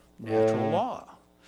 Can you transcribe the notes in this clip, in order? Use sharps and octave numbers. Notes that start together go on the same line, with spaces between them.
A2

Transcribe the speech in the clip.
natural law.